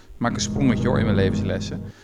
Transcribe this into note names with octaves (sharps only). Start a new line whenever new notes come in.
F1 E2 G2 B2 D#3 G#3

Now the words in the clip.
Maak een sprongetje hoor in mijn levenslessen.